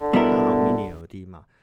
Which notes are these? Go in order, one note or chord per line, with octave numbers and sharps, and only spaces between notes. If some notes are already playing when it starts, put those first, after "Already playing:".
Already playing: D3
B2 G3 B3 E4 A#4